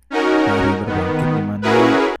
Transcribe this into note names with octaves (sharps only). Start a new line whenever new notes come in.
C#4 D#4 F#4 A#4
D#3 B3
C#4 E4 F#4 G#4 A#4 B4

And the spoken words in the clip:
hari berbangkit di mana